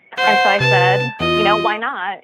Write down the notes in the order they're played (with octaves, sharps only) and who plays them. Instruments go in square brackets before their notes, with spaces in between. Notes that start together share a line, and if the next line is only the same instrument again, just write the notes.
[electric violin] C5 [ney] F#5
[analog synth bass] C3 [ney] B4 [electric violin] A5
[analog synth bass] E2 [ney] F4 [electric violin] D#5